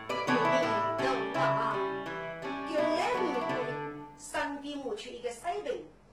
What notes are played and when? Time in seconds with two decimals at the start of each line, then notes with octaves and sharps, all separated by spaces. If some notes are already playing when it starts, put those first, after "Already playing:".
Already playing: A2
0.09 B4 D5
0.27 E3 B3 D4 A4 C#5
0.45 E4
0.62 A2 E4
0.98 G3 C#4 D4
1.34 C#3 E4
1.71 G3 C#4
2.06 E3 E4
2.42 G3 C#4 D4
2.78 B2 E4
3.14 F#3 B3 D4
3.34 D4
3.41 E4
3.49 D3 D4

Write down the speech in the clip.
阿弥陀佛，将来年过呢，身边抹去一个水瓶，